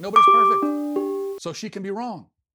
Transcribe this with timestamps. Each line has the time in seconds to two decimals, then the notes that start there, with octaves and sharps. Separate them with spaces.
0.16 D6
0.28 G4
0.63 D4
0.96 G4